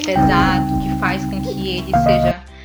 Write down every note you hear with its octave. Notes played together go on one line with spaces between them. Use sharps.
C#2 C#3 G3 C4 D#4 G5
C2 C3 D#3 A#3 F5
D#5